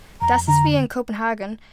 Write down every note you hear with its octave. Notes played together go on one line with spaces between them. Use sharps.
F2 A#5
D3 A#5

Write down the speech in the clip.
Das ist wie in Kopenhagen,